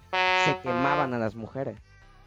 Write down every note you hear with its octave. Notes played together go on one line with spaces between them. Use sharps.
F#3
F3